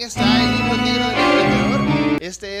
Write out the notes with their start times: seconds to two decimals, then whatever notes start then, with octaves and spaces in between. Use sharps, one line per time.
0.16 A1 D2 B3 F#5 B5 E6
0.65 B3 F#5
1.14 C#4 D4 F4 G4 C5 C#5
1.43 C#2 B2 C#6
1.85 D3 D4 D#4